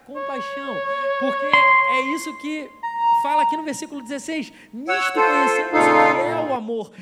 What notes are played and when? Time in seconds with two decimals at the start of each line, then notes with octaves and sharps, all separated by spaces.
0.16 C#5
1.53 C6
2.83 A#5
4.89 C#5 F#5 E6
5.16 F4 A4 C5
5.73 A#2 C#3 D#4 F4 A4 F5
6.23 A#2